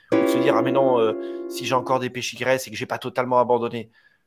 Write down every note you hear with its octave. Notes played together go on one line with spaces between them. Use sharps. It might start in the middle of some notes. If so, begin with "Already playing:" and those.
C#4 E4 F4 G4 B4 C#5